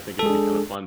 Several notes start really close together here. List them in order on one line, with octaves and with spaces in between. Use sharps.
A4 G#3 G#4 D4